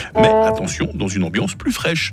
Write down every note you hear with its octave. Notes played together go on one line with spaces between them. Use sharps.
A3